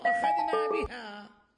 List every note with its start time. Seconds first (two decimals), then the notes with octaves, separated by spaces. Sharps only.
0.05 F5
0.24 G#5
0.39 A5
0.53 A4
0.71 G#4